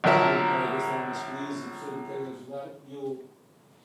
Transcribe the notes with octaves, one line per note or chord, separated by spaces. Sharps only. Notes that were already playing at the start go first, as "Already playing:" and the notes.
A#1 D3 F#3 A#4 E5 A5